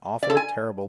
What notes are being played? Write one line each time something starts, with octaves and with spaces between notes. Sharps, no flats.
D5
A4
G#5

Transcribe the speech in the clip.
awful, terrible